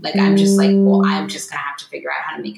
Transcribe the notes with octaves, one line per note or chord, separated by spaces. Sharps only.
G3